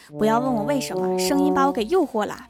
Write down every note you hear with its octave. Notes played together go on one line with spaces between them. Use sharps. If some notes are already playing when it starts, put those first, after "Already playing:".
D3
F#3
F#3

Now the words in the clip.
不要问我为什么，声音把我给诱惑了。